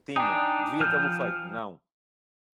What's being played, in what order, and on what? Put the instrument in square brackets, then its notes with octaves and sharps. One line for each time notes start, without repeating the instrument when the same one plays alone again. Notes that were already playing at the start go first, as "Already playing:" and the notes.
[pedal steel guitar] D4 D#4 [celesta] G5 G#5 D#6
[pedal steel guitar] F3 F6 G6